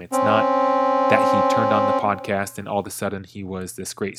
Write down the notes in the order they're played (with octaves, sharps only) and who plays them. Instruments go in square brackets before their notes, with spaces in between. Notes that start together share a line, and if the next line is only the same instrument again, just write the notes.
[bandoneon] C4 C#4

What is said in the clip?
It's not that he turned on the podcast and all of a sudden he was this great